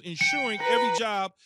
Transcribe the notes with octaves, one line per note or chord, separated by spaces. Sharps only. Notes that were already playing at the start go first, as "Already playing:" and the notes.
G5 C#7
B4 A#5